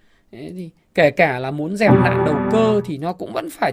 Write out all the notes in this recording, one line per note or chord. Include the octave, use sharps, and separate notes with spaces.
F2 B2 G3